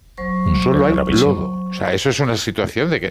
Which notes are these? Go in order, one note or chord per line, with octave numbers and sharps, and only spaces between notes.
F#3 C5 C#6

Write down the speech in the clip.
Mm, solo hay lodo. O sea, eso es una situación de que...